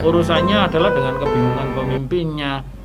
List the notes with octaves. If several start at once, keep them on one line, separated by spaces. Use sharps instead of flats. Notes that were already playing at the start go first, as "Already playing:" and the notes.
Already playing: G2 E3 A3 C4
C5
B4
C2 B2 G3 A4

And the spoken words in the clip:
Urusannya adalah dengan kebingungan pemimpinnya